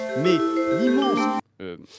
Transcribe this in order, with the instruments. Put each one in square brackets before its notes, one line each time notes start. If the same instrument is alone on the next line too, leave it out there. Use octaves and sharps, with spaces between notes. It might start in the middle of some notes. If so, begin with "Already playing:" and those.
Already playing: [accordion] A3 [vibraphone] C5
[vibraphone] G4
E4
E4
C5
G4
[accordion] A3 [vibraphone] G4
[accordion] A#3 [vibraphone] D4
[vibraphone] A3 [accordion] C4